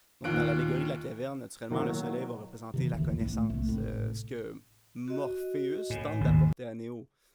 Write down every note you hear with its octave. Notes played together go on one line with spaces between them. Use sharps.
D#2 A#2 F4 F#6 D7
B2 D#3 E3 F#3 A#3 F#4
C3 D#3 E3
F#1 D2 E3
C2 A2 A3
C2 A3
G#1 A2 C3
F#4 D#5
A2 G#5
G#1 D#2 B2